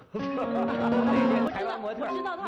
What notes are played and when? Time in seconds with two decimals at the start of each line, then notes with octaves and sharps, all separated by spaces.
0.19 C#4
0.44 A#3
0.68 A#3
0.80 A#3
0.92 B3
1.07 C#4
1.16 C4